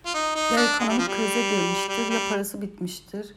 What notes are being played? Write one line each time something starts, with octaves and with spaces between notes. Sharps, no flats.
F4
D#4
D#4
D4
G#3
G3
F3
G3
G3
G3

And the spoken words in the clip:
Ya ekonomik krize girmiştir ya parası bitmiştir